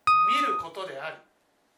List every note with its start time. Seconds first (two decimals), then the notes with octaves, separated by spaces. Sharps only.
0.07 D#6